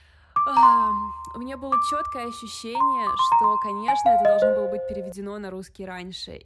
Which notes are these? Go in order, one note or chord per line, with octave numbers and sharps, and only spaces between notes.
D6
A#5
C6
D6
A#5
C6
D6
C6
A#5
C6
G#5
F5
D#5
C5